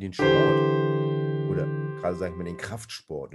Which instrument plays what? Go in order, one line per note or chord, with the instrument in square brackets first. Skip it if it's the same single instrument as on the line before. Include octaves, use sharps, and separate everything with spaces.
[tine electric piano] D3 E3 [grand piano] G4 C5